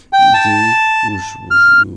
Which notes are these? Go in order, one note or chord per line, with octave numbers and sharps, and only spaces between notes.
G5
A5
F6